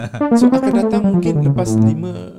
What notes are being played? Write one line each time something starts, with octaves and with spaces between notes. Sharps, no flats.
D4
A#3
B3
C4
C4
A#3
A3
G#3
G3
F3
E3
D3
C#3
A#2
A2